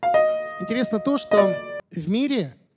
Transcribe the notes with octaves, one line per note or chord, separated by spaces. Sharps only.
F5
D#5
D#5
D5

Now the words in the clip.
Интересно то, что в мире